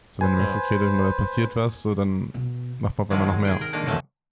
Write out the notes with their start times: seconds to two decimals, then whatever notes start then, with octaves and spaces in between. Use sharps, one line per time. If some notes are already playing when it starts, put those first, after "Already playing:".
0.21 B4 C5 G#5
2.34 B2
3.10 C3 D#3 F3 F#3 G#3
3.24 G#3 D#4
3.45 G#4 G5
3.61 A#4 G5
3.73 D#3 G#3 A#3 D4 D#4
3.86 E3 F#3 G#3 A3 C#4